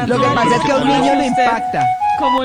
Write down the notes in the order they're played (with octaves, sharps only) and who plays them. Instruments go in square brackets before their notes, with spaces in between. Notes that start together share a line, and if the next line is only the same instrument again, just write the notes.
[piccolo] C#6
B5
A5
G#5
F5
F#5
F#5
F#5
G#5
B5